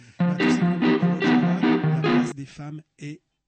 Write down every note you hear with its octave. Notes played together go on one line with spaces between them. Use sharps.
F3
B3 D#4 G4
F3
B3 D#4 G4
F3
B3 D#4 G4
F3
B3 D#4 G4
D#3
B3 F4 G#4